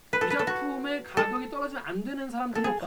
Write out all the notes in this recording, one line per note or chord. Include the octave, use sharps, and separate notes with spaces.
B4
A4
B4
A4
F#4
A4
A4
G#4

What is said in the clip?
위작품의 가격이 떨어지면 안 되는 사람들은 그러니까.